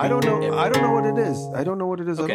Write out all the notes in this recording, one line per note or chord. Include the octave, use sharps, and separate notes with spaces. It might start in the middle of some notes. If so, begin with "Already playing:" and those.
Already playing: C#3
D#3
C#3